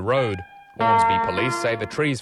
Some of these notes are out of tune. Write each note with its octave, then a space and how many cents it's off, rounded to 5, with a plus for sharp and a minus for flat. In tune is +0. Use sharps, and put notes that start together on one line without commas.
G5 +40
A#3 -40
F4 -30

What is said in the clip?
road. Hornsby police say the trees